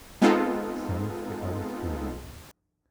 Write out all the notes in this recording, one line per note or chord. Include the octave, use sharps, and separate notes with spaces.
G#3 B3 C4 D#4 F4 A4